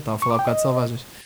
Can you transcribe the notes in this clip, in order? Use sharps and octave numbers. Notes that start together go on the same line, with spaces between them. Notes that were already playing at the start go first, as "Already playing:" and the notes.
C#6
D6
G5
D#5